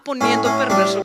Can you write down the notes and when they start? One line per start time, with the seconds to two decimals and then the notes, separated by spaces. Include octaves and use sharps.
0.21 A2 C#4
0.45 A2 C#4
0.70 G3 D4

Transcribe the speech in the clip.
poniendo perverso el